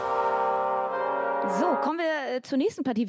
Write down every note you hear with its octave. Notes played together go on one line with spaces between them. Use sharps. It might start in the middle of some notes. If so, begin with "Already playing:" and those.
Already playing: C3 G3 A#3 A#4
C#3 G3 A#3 C5
A#4
G#4